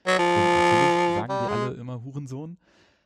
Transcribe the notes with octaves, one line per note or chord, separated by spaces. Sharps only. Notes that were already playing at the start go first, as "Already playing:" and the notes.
F#3
F3
G3
G#3